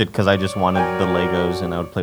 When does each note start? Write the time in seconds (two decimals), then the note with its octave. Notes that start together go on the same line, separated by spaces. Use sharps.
0.20 C#5 D5
0.75 F#4 A#4 G5 G#5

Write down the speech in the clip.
it because I just wanted the Legos and I would play